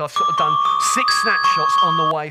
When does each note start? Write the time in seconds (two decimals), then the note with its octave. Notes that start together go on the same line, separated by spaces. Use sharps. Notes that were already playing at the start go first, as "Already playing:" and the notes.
0.16 D6
0.38 C#6
0.65 D#6
1.08 G#6
1.44 C#6
1.78 C#6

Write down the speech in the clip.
I've sort of done six snapshots on the way